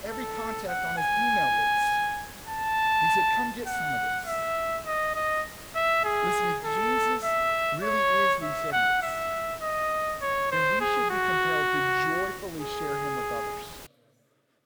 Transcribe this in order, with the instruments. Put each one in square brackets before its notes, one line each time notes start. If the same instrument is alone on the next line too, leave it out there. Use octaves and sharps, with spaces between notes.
[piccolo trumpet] A4
F#5
G#5
A5
F#5
E5
D#5
D#5
E5
G#4
A4
E5
C#5
E5
F#5
E5
D#5
C#5
C5
G#4
F#4
G#4